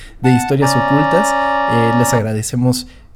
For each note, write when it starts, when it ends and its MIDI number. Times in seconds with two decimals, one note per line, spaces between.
0.24 0.50 78
0.24 0.50 81
0.62 2.18 61
0.62 2.18 74
0.62 2.18 82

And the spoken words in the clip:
de Historias Ocultas. Eh, les agradecemos